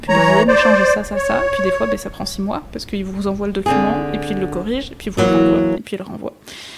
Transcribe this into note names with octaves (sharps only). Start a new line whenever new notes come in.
E3 C#5 A#5
C5 D5
C#5
D3 C4 G#4
E3 F#3 A#3